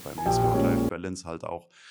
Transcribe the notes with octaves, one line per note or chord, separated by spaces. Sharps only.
G#5
A#1 G4 G5
A#2 G#3 C#4